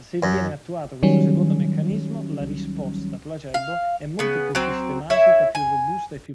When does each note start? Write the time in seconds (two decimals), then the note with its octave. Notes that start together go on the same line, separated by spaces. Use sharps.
0.23 F#2
1.03 D#3 F#3 G3 C#4
3.54 F5
4.19 C#3 B3
4.55 F#3 C4
5.10 E4 C#5 E5
5.55 G#5